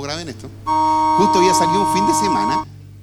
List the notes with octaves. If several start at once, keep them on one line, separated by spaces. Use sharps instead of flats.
D#4 C#6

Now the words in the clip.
graben esto, justo había salido un fin de semana